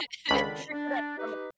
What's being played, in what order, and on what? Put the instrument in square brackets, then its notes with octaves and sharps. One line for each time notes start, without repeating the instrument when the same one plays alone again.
[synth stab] C#2 B5 [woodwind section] D3 D#3 D4
[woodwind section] D4
D#4 G4 B4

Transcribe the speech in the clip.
you're, you're